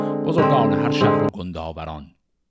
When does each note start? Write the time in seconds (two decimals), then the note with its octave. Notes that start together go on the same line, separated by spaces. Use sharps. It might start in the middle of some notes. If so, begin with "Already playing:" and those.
Already playing: D3 G#3 C4
0.38 D3 G#3 C4
1.01 D3 G#3 C4